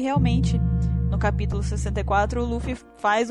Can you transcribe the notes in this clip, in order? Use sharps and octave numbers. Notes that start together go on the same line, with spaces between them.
C#2 B2 E3 F3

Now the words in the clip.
realmente, no capítulo 64, o Luffy faz